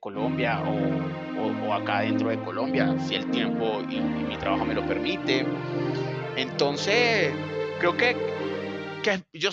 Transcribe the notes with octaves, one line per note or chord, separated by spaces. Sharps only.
F2 D#3 C4 D#4
A2
C4
F2 D#3
A#3
C4
D#2 D#3 A#3 D4
C4 D#4
D4 F4
F2 C3 D#3 D4 F4
D#4 G4
F4 A4
G2 D#3
A4 C5
A4 C5
G2 D#3
G4 A#4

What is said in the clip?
Colombia o, acá dentro de Colombia, si el tiempo y, mi trabajo me lo permite. Entonces, creo que yo